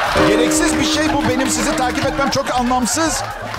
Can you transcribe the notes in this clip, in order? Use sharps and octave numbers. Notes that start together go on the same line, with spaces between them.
D#4 G4 C5 D5